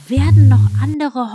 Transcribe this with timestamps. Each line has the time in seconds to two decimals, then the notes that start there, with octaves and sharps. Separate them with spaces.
0.17 F#2
0.28 G#2